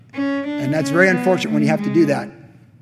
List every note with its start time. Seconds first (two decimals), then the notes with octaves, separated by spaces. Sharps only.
0.14 C#4
0.47 D4
0.79 C#4
1.11 B3
1.45 A3
1.77 G#3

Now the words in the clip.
And that's very unfortunate when you have to do that.